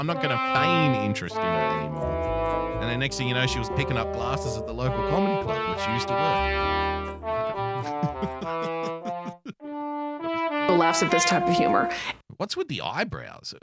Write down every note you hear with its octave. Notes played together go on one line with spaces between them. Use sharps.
C4
A3
E3
G3
G3
A3
G3
G3
A3
G3
D3
C3
E3
F3
D4
E4
D4
E4
F4
F4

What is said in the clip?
I'm not going to feign interest in her anymore. And then next thing you know, she was picking up glasses at the local comedy club where she used to work. Okay. doing? laughs at this type of humor. What's with the eyebrows?